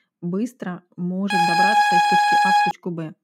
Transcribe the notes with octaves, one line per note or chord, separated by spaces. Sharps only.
G#5